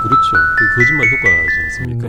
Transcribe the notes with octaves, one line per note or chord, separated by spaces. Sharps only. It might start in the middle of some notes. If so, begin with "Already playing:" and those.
Already playing: E6
E6
F#6
A6
B6
C#7
B6
A6